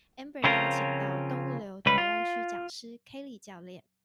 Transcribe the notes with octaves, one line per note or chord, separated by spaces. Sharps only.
C#3 F3 C4 C#4 F4 A#4
C#2 G3 B4
F4